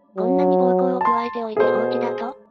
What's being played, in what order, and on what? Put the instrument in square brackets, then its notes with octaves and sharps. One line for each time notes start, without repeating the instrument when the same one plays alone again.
[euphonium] F#3
[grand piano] A5 C6
[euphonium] B2 [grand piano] G#4 A4 C5